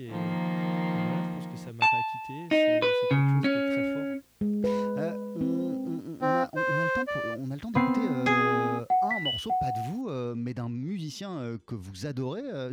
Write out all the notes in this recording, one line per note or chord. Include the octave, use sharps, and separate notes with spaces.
D#3 F3 A#3
A5
D#4
B4
C#3
C#4
G#3
B4
C4
C4
C5
D5
B3 C4 C7
G#4
F#5
B6
F#7
F#5